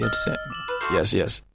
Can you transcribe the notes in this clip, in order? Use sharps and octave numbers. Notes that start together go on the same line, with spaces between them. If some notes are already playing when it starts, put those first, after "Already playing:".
D#5 E6 F6 A6
D6 E7 F#7
B4
A3 F#4 C6 D6 G6 C7